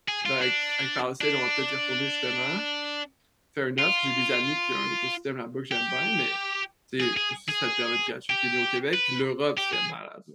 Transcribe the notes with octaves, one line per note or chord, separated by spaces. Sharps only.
G#4
F4
D4
D4
F4
G4
G#4
G#4
G#4
G4
B4
G4
G#4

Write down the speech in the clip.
Là, avec, avec Palisade, on va peut-être y retourner justement. Fair enough, j'ai des amis puis un écosystème là-bas que j'aime bien, mais tu sais, aussi ça te permet de catcher que t'es bien au Québec. Puis l'Europe, c'était malade.